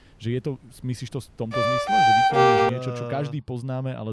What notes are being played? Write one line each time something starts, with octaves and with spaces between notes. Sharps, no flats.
D5
G5
A#3 G4